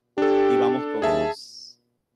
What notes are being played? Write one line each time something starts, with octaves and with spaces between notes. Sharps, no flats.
D4 G4 A4
D#2 G#4 E5 A5